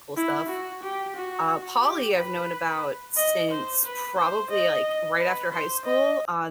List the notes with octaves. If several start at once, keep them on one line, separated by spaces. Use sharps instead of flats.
E4
F#4
G4
F#4
G4
B4
D#5
C5
B4
C5
D#5
B4
C5
D#5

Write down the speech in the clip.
cool stuff. Uh, Poly, I've known about since probably like right after high school. Uh,